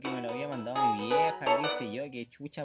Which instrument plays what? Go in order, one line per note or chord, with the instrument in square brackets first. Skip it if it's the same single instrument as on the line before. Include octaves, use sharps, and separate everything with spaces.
[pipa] E4 F#4
B3
E4
F#3 G#4
B3
G#4 B4
F#3
E4 A4 C#5
D5 F#5
B3